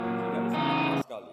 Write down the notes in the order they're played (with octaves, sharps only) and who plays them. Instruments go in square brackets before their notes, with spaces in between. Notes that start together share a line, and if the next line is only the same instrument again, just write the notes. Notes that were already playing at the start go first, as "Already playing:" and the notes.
Already playing: [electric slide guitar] A#2 F#3 A#3
E2 C#3 D#4